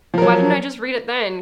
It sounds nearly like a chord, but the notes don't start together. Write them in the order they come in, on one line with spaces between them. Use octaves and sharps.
F3 A#4 F#3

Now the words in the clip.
why didn't I just read it then?